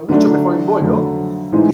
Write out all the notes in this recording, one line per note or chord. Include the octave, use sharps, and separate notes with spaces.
D3 F#3 A3 D4
F2 D3 F#3 A3
A2 E3 G#3 C4 D#4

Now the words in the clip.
mucho mejor en Bolo y